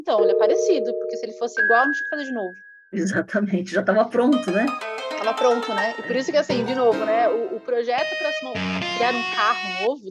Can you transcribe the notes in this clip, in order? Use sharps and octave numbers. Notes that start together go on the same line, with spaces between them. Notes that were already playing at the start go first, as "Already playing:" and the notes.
F#4 A4 A#4 D#5
G6 G#6
D#5
G#5
D#6
A3
C5
D#4
C4
A4
A#4
A4
A#5
D#2 B2 G3 G#3 B4 A#5
C5 F#5 A#5
C#4 D#4 E4 A4 C5
D#5
F#2
F4
F#4
F#4